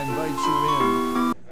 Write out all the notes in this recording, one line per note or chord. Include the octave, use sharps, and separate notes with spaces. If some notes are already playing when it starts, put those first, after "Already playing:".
Already playing: A5
C#4 F4 A4
C6
D4 F4 A4 B5
C6
C#6
B3 E4 G4 C#6
B3 E4 D6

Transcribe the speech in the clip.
invite you in